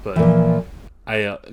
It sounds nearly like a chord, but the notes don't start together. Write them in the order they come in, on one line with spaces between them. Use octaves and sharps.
E3 A#2 F3